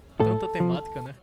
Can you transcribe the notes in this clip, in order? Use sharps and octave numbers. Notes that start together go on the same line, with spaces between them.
A2 A4
F3